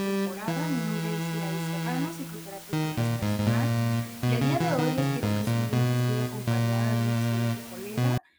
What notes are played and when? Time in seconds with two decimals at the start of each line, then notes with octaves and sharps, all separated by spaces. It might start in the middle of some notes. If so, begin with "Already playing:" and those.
Already playing: G3
0.48 E3
2.73 D#3
2.98 A#2
3.22 G#2
3.39 G#2
3.47 A#2
4.23 B2
4.41 C#3
4.60 E3
4.79 D#3
4.98 C#3
5.23 G#2
5.47 A#2
5.73 B2
6.47 A#2
7.97 B2